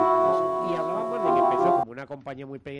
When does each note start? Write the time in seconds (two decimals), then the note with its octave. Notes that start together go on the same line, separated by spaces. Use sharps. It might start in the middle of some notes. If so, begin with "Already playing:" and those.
Already playing: E4 F#4
0.21 C#3 F3
0.56 E2
0.90 C#3 F3
1.23 E2 F4 G4
1.41 E4 F#4
1.58 C#3 F3 F4 G4